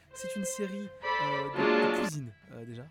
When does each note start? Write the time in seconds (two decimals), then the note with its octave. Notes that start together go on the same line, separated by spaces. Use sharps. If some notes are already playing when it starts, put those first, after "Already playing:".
0.13 C5
1.03 A4 C5 D5 B5
1.54 F#3 G#3 A#3 D4 F4 A5